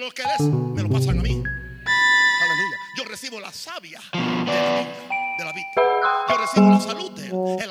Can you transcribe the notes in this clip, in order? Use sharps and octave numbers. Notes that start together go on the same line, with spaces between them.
G#5
D3
B2
G#2
C3
A#1
B2
G#6
B5 A6
B2 F3
B3 D5
G5 D7
G#4 B4 E5 F#5 B5 E6
G5 C6 D#6 E6 F#6
E5 C#6
G3 G#4 G#5
F#3